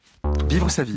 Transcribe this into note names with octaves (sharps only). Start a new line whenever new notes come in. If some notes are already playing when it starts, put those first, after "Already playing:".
D2